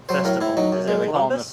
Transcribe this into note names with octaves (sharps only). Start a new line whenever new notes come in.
F#3 C5
A2 A#4
A2 E4
F#3 D#4
F#2
G#3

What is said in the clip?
festival. Yeah. Is yeah, it they Columbus?